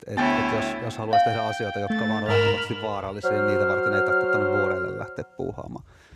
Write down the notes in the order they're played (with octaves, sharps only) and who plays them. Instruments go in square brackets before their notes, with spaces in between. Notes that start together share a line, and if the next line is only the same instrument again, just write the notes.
[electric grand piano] D2 G5 A6 [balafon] B3 [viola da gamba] E4 C#5
[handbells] F5 [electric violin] G5
[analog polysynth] A3 [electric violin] A6
[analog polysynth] G#2 A#4 E7 [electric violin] B5 F6
[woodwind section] F#3 C5 F6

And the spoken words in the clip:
et, et jos, jos haluaisi tehdä asioita, jotka vaan on lähtökohtaisesti vaarallisia, niin niitä varten ei tarvitse tuonne vuorelle lähteä puuhaamaan.